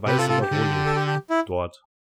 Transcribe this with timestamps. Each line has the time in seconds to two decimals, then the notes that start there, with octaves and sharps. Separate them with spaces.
0.07 C3 G4 B4
0.18 F4 A4
0.29 F4 A4
0.41 G4
0.52 D3
0.85 A4
0.96 G4
1.07 G4
1.30 E4